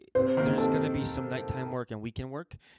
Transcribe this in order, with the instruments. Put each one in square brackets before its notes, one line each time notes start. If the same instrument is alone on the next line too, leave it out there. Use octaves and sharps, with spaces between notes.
[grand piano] C3 [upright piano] C5
[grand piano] D#3 A#3
[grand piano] C3 [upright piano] A4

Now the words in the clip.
there's going to be some nighttime work and weekend work